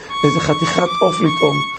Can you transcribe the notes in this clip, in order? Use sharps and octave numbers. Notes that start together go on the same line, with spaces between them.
C#6
C#6
D6
C#6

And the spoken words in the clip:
איזה חתיכת עוף לטעום.